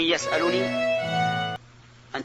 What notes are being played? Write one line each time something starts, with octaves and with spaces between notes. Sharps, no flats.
B2 C#5
E5
A2 E3 F#5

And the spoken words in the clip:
يسألني أن